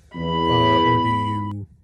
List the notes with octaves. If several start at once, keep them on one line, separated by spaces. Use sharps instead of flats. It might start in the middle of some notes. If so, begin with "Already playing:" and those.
E2 B5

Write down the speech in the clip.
Uh, or do you,